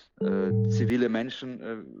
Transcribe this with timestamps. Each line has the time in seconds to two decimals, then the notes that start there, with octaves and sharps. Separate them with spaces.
0.21 G3 A4
0.51 A2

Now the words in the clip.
äh, zivile Menschen, äh,